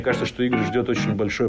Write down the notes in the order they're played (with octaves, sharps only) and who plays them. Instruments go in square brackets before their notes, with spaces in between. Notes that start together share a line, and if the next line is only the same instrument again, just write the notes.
[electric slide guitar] C#3 F3 A3 C#4
E3 A3 D4 F4 F#5
D3 G3 A#3 D#4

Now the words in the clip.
кажется, что игры ждет очень большое